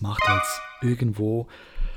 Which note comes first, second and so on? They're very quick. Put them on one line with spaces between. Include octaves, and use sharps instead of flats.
C6 D#5 D#6 F#5 D6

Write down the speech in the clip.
macht, weil es irgendwo,